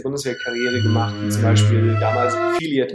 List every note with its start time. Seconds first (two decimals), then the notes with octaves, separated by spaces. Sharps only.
0.22 F#6
0.71 G#2
1.07 G#2
1.75 E5
2.19 F4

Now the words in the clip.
Bundeswehrkarriere gemacht, wie zum Beispiel damals Affiliate